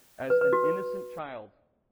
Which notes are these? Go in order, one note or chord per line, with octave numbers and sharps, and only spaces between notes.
B4
B4
F#4
B4